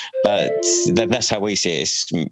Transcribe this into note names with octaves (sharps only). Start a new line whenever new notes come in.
C5
D5
E5
A4
F4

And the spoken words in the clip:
but that, that's how we see it.